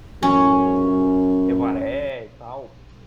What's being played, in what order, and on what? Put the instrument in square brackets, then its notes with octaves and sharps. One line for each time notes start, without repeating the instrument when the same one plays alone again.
[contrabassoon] F#2 [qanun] C#4